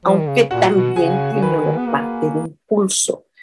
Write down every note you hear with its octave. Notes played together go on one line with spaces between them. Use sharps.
F3
D#3
C#3
A#2 F#4 F#5
B2
C#3 G#4 G#5
C#3
D#3 B4
B3
A#3